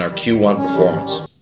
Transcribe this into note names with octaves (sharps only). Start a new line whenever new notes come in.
D#3 G3
D#2
D#3 G3
F2 C#4
C3 E3 G3
G#2
D#3 G3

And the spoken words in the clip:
our Q1 performance.